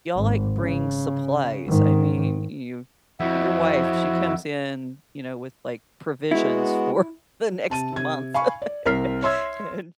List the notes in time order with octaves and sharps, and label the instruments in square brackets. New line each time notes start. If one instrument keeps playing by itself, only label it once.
[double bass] G#1
C#3
G#2 D#3
[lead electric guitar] F2 [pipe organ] E4 F#4 E5
[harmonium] G#3 B3 F#4 [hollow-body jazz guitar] E4
[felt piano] C3 A5 D#7
C3 G#6
F5 G#5 B5 C#6
D5
C2 C4 A#4 F6 B6 C7
C#5 E5 C6 E6 G#6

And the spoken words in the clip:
y'all like bring supplies. I mean, you your wife, she comes in, you know, with like provisions for the next month and